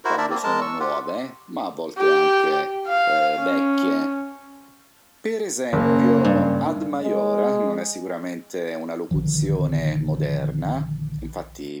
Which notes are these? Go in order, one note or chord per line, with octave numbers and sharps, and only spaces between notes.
E4 F#4 A#4 C5
D4 A#4 D5 E5
A#3 C4
G#3 A#4 A5
C#6 E6
F4 G4 F#5
G4 G5
F5
C#4
F#1 C#3 A#3
G2
G#3
A#1 D3 D#3 F3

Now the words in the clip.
quando sono nuove, ma a volte anche eh, vecchie. Per esempio, ad maiora non è sicuramente una locuzione moderna, infatti